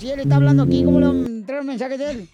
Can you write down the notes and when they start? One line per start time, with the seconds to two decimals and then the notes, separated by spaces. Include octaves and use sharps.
0.24 C#3
0.65 F2